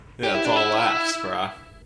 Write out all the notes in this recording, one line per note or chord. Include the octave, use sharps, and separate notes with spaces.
G4
E4
D4
E4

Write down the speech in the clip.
Yeah, it's all laughs, brah.